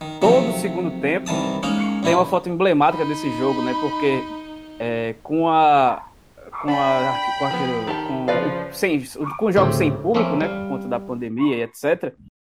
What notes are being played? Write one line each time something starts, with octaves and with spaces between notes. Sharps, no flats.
D#3
C3 D#3 F3 F#3 A3 C4
C2 D#3 E3 A5 D#6
G#3 A#3 C#4 D#4
A1 A#2 E4 G4 D#6
D#4 B5
D4 G5 B5
F3 B3
D#3 G4 A5
C#3 F3 B4 D5 F5
D2 A2 C#3 C4 G4
F3 A3 A#3 C4 C#4 E5
G3 F5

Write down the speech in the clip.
todo o segundo tempo. Tem uma foto emblemática desse jogo, né? Porque é, com a com a com, a, com o sem com jogos sem público, né, por conta da pandemia e etc.